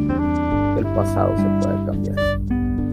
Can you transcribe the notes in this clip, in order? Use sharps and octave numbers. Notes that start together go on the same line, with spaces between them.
C4
D4
E4
D5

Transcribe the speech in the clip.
que el pasado se pueda cambiar.